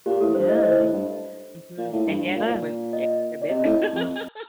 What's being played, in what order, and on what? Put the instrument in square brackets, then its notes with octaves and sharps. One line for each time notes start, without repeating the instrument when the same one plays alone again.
[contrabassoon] A#2 [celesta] G4
[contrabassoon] A2 [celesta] A4
[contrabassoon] G2 [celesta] C5
[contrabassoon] A2 [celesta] D#5
[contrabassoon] A2 [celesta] C5
[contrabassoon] A2
G2
A#2
A2
G2
G2
A#2
[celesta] D#5
D5
[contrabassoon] C3 [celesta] D#5
[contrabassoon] A2
F2